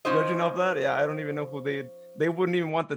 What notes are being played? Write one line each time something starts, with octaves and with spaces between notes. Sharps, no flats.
F3 C#4 D#4 C5 D#5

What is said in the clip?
Judging off that, yeah, I don't even know who they they wouldn't even want the